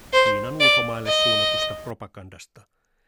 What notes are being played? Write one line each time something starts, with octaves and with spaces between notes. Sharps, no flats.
C5
D5
D#5